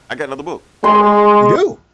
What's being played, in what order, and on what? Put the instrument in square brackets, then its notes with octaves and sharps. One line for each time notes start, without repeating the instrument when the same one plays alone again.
[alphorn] G#3 [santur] C6